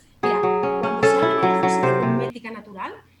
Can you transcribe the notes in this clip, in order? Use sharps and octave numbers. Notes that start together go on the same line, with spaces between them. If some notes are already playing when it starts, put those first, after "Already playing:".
F#3 G#4
F#3
C#4
C#4
C#4 A4
E4
F#3
F#3
C3 C5
C3